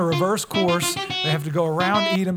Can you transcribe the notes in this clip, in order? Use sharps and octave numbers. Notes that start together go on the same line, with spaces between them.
F4
E4
F4
F4
G4
F#4
F4
E4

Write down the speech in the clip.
of reversed course. They have to go around Edom